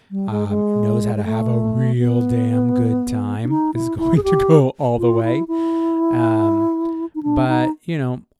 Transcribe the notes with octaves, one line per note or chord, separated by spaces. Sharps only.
G3
G#3
G#3
G#3
A3
B3
D4
D#4
E4
E4
G#4
G4
F4
E4
E4
D#4
D4
D#4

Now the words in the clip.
um, knows how to have a real damn good time, is going to go all the way. Um, but, you know,